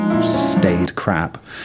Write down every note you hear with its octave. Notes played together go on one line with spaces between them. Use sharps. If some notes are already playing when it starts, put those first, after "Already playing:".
Already playing: F3 G#3 D#4
A#2 E4
C#4
F3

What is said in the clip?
staid crap,